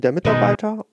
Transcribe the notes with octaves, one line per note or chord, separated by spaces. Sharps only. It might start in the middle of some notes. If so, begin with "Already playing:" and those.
B2 D#3 G#3 D#4 B4 D#5